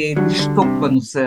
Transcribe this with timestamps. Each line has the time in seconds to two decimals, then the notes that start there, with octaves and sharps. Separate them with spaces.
0.16 F#3 G3 D4 F#4
0.39 D3
0.62 C3 G3 D4 G4